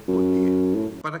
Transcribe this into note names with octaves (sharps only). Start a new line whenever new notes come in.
F#2
A2